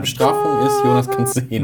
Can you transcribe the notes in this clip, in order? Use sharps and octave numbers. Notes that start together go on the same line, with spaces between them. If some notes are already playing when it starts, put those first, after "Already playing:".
A#4
G#4
G4